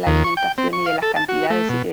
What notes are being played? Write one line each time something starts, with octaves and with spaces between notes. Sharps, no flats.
D#2
C#6
G5
C4
C#6
F5
A4
A5
F#4
A3
B2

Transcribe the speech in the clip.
la alimentación y de las cantidades y que